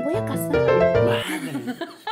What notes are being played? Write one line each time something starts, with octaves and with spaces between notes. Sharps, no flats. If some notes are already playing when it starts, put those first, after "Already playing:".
Already playing: E5
A2
E3
C3 A#4 D5
A4 C5
F3
C5 E5
A2 A#4 D5